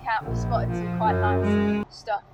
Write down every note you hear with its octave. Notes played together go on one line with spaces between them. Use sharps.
A#1
F3
F#2
G#3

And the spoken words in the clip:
at. We spotted some quite nice stuff